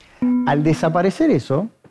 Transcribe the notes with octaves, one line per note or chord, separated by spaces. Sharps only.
B3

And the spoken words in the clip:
Al desaparecer eso,